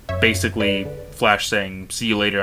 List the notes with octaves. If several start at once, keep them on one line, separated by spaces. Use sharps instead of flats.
F#2 C#5 E5
F#2
G#3 B4 D5
D3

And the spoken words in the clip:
basically Flash saying, "See you later.